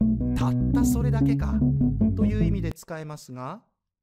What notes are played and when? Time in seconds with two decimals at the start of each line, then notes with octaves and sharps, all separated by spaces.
0.01 B1 A3
0.21 B2
0.41 B2
0.60 B1
0.74 C#4
0.80 C#2 B3
1.01 C#3
1.20 C#3 C#4
1.41 C#2
1.52 A3
1.61 C#3 B3
1.80 G#1 B3
2.00 F#2 A3
2.20 G#1 G#3
2.40 A1 E3